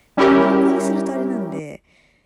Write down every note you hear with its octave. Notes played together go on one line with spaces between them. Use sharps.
G3 C#4 E4 G4 A#4